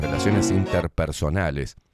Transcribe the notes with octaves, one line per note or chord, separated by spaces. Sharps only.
F#2 C5 F5 G#5 D7
A#3 C#4 F#4 A#4 C5 F#5
C3 G3 C#4 D4 E4
F#4
A#4 C#5 D#5 E5 A5 C#6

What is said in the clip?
relaciones interpersonales,